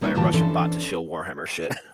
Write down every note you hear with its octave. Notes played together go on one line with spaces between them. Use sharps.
G3 A#3 C#4 D#4 B4 C#5
D2 G2 A#2 E3 G4 A5
E3 C#4 D4 A4 C5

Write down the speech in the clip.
by a Russian bot to show Warhammer shit.